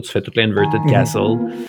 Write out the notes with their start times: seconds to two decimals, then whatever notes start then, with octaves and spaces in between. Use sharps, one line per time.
0.57 D#3 G#5
1.14 A#3 B3 F4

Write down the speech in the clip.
tu fais toute l'inverted Mhm. castle,